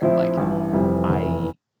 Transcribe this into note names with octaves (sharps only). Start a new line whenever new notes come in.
A#1 A2 F3 C4 E4
A1 G2 E3
F1 F2 C3 E3 G3
F1 E2 E3